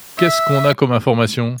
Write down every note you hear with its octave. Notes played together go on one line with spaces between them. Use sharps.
E5